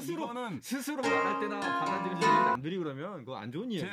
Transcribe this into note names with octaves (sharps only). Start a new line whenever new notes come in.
C#4 A#4 C5 D#5
F4 G#5
G3
A3 B3 F4 F#4 B4 E5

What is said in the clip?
스스로, 이거는 스스로 말할 때나 받아들여지는 거지 남들이 그러면 그거 안 좋은 일이에요.